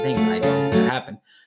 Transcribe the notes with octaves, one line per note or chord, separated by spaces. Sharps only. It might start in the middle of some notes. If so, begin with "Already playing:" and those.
Already playing: F4 A4
F#3 A3
C#3 F4 A4
F#3 A3